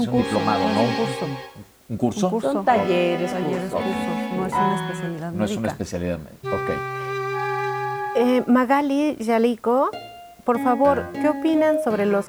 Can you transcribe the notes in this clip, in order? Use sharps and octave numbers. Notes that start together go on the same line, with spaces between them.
C#4 G4 A#4 C5 G#5 C#6
G3 B3 E5
A3 B3 C#4
E3 F#3 F#5 A#5 B5
C3 G4
G#5
F5
C#4
F2
C#4
D#4
F3